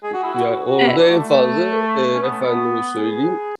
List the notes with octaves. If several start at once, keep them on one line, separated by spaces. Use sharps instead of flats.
G#4
F#4
E4
F#4
F#4
E4
D4
A3
A3
A3
C#4
B3
A3
B3
G#4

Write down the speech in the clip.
Yani orada evet. en fazla e, efendime söyleyeyim